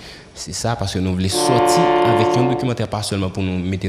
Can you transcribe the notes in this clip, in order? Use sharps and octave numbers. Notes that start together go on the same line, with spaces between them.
D3 F#3 F4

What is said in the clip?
c'est ça parce que nous voulons sortir avec un documentaire pas seulement pour nous mettre